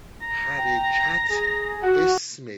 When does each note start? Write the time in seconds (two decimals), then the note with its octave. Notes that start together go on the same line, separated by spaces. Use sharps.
0.22 A#5
0.59 G5
1.30 G#4
1.83 F#4 F#5